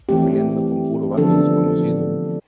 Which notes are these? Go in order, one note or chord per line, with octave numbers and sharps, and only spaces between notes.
E3 A3 C4 G4
D3 F3 B3 D4 A4